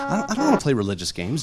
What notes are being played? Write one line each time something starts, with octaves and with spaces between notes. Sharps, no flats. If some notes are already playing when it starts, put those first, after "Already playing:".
Already playing: C#4
E3 G3 C#4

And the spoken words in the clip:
I don't, I don't want to play religious games.